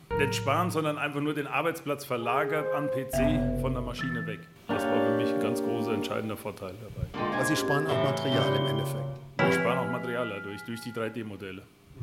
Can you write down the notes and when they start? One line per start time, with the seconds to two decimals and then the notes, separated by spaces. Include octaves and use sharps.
0.11 A2 F#3 A#4
2.19 G#4
2.58 C5
3.13 F#1 C3 B3 E5
3.99 E3 E6 A6
4.69 A#3 D4 G4 C#5 F5
7.14 D3 G#3 A#3 F4 G5
7.32 D4 C5 G#5 G#6
7.58 C4 G4
7.89 A2 E3 F#3 E5 G7
8.32 A#2 C#3 E4 G4
9.39 F3 C4 E4 G4 B4 G#5 F6 B6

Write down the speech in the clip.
Nicht sparen, sondern einfach nur den Arbeitsplatz verlagert an PC von der Maschine weg. Das war für mich ein ganz großer, entscheidender Vorteil dabei. Aber Sie sparen auch Material im Endeffekt? Wir sparen auch Material dadurch, durch die 3D-Modelle.